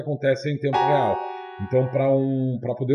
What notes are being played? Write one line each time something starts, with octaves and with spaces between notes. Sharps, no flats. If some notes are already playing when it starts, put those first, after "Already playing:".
F#4 G4 G#5 A#5